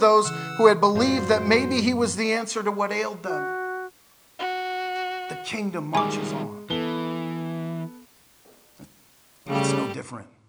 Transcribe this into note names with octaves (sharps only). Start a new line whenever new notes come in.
C#3 E3 F#5 E6
F#2 A2 F#3 F4 F#4 C5 D5 F5
F#4
F#4
D#3 G3 G#3 G#5 D6
E3 B3 A4 G7
C#3 G3 A3 G4